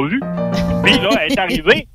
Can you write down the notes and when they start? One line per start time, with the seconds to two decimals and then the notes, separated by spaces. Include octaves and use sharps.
0.22 F3 D#5
0.37 A#2 D5
0.52 F3 D5
0.68 A#2 D5
0.84 D#3 B4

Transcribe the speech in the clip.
vue. Puis là, elle est arrivée.